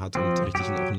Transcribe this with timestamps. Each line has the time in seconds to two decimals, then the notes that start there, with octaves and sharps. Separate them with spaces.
0.15 F3 C4
0.55 F#3 G4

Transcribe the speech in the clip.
hat und mhm. richtig auch ein